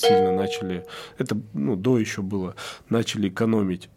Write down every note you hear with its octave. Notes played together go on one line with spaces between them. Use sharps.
A#4 F5 F#5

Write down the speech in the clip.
сильно начали, это, ну, до еще было, начали экономить.